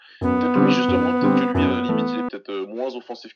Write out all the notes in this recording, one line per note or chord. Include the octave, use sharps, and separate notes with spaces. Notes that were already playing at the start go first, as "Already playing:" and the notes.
F#2 B3
D3 G3 C4
F#2
D3 G3 C4
F#2 B3
E3 A3